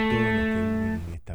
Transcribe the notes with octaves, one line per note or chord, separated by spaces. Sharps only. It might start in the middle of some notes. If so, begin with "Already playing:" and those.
Already playing: A3